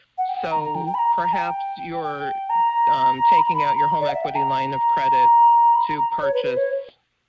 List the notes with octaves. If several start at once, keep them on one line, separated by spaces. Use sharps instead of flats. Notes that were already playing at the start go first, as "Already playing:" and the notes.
F#5
G5
A#5
A#5
G5
G5
B5
A#5
A#5
G5
G5
A#5
B5
A#5
B5
A#5
A#5
D5
F#5
E5
G5
A#5
B5
A#5
A#5
C#5
B4
B4
C#5